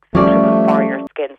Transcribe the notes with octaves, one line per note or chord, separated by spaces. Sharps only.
F3 G3 A3 C#4 D5